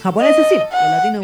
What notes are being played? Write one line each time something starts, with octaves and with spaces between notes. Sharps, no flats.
D#5
F#5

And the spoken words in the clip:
japoneses sí, los latinos